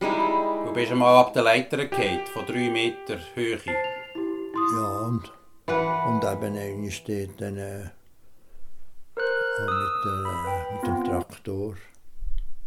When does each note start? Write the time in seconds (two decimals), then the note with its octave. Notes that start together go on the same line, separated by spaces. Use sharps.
0.01 G3 G#3 D#4 E4
1.92 G4
3.68 C5 A5 A6 C7
3.84 F7
4.15 E4 G4
4.54 E4 C6 D#6
5.68 E3 B4 F#5
9.17 A#4 C5 F#6
9.68 D#6 E6
10.25 B5
10.45 B4 G5
10.83 B3 C4 F4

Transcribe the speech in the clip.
Du bist einmal ab der Leiter gefallen, von drei Meter Höhe. Ja, und, und eben einmal steht dann äh, auch mit, der, äh, mit dem Traktor.